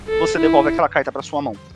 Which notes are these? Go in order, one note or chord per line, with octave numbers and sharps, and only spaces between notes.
A4
E4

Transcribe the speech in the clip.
você devolve aquela carta para sua mão.